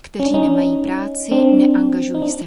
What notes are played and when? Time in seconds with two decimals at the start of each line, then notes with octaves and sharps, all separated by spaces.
0.20 C#4
0.26 D4
0.34 C#4 D#4
1.31 C4 D4
2.15 D#4
2.22 D4